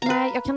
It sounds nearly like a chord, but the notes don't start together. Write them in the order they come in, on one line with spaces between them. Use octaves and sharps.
A#5 F5 B4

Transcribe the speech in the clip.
nej jag kan